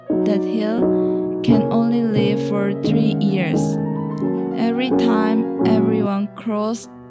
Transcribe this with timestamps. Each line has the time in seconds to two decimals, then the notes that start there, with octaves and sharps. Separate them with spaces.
0.10 F#3 D#4
0.78 F#3 D#4
1.48 C#3 A#3 C#4
2.16 C#3 A#3 C#4
2.84 D#3 G#3 C#4
3.53 D#3 G#3 C#4
4.21 F#3 A#3 C#4
4.90 F#3 A#3 C#4
5.59 A#2 F#3 C#4